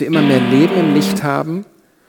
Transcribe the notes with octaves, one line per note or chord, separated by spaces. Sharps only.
G3 A#3